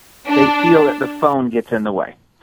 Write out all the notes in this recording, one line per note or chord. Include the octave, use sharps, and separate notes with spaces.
D4